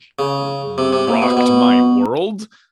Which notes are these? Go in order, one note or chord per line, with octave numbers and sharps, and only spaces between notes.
C#3
C3
C3
A#2
B2
B2